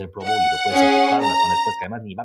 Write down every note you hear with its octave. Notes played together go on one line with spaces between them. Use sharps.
F#5
C#4 G#4
A#5